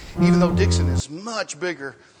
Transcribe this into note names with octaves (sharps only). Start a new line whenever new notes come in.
F3
F2